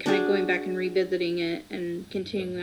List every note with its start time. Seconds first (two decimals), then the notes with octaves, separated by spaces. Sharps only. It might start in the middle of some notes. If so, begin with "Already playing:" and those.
0.06 D4 F#4 G#4